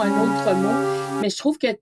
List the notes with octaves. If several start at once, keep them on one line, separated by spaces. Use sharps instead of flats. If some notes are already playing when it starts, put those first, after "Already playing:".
Already playing: G3 C#4
C#3
G4
C#4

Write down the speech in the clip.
un autre mot. Mais je trouve que